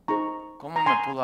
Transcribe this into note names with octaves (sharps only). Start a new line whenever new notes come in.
D#4 G#4 C5 A#5 C#6
A#5
G#5 C6